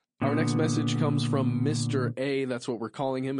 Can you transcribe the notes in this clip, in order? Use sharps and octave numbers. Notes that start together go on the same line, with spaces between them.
A#2 D3 B3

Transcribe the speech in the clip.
Our next message comes from Mr. A. That's what we're calling him.